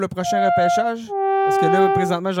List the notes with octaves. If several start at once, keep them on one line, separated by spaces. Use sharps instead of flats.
F5
G4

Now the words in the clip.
le prochain repêchage? Parce que là, présentement, je